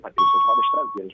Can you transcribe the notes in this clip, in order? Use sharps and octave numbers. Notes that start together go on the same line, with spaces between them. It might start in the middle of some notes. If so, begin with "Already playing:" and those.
C#6